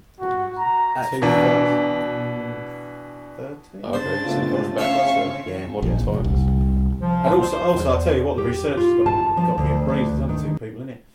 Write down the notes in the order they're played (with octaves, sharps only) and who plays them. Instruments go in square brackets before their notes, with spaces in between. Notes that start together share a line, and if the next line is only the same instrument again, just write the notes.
[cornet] F#4
A#5
[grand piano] B2 E3 D4
[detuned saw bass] C#3 [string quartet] D4 A6 [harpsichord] C5
[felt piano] A3 B3 F4
[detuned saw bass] C#4 [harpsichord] C5 C#5 E5 [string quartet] F5 C#6
[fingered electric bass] A#1
F1
C2
[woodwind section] F3
C5
E2
[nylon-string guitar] G4
F4
A5
F3
D2
D#3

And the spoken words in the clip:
what year was it? Uh, 2013. Oh, okay, so we're coming back to maybe? Yeah. modern Yeah. times. And also, also, I'll tell you what, the research has got to, got to be a breeze. There's only two people in it.